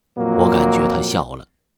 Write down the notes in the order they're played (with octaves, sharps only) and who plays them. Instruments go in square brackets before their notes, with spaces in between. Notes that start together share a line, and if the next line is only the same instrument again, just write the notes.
[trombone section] F2 A#2 F#3 A#3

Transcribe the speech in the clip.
我感觉他笑了，